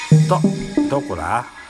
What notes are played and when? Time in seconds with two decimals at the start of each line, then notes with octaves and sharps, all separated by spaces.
0.12 D#3
0.44 G3
0.77 D4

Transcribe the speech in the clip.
と、どこだ？